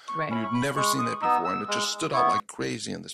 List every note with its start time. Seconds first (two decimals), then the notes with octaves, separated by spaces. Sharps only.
0.08 C#6
0.31 C#4 E4 B5
0.44 C#6
0.54 B5
0.76 G#3 C#6
0.99 D#6
1.21 B3 D#4 E6
1.45 E6
1.68 G#3
2.13 B3 E4 C#6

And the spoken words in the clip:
Right. And you'd never seen that before, and it just stood out like crazy in this